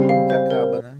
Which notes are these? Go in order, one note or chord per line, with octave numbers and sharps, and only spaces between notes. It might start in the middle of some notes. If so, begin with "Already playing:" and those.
Already playing: C#3 G3 C4
F5
C5
A#4